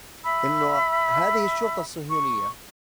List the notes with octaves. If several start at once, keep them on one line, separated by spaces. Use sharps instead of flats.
E5 B5 E6
C#6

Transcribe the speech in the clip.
إنه هذه الشرطة الصهيونية